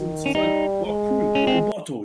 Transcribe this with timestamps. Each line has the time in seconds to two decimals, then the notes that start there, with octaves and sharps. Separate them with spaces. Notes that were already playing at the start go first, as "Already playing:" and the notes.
Already playing: D#3
0.26 C#4
0.35 G3 D#4
0.86 G#3
1.35 C#4
1.47 C4